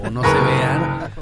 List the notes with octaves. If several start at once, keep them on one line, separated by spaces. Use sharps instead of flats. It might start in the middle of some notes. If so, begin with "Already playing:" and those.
F#1 G#4 A#4 B4 C#6 A#6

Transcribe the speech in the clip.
o no se vean.